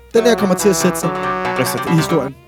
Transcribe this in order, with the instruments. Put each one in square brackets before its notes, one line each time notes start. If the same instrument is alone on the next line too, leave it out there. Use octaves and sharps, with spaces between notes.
[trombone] F#3 [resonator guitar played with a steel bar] A3
[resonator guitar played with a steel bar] C3
[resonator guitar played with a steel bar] B2 [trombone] E3
[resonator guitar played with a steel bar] C3
[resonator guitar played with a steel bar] D3 [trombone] F#3
[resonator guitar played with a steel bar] D3
C3
B2
C3
B2
C3
[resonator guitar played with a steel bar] B2 [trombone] G3
[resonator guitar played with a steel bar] C3
D3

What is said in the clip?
Den der kommer til at sætte sig altså, det, i historien.